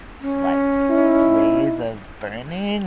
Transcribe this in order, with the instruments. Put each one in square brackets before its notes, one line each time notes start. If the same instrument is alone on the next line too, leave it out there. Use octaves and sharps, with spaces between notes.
[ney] C#4
[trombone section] D#4 E4